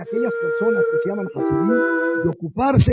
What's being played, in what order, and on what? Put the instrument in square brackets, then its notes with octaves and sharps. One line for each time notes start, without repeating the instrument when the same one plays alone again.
[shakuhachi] A#4
[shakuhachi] E4 [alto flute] G4
[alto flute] B4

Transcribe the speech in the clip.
a aquellas personas que se llaman Hasidim, de ocuparse